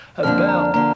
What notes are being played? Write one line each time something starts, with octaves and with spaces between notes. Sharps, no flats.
F2 D3 F3 A#3 D4 F6
A#5
D3 F3 A#3 D4 A#5